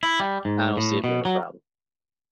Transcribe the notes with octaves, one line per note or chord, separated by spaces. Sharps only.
E4
G3
G#2
A2
B2
F#3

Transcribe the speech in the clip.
I don't see it being a problem.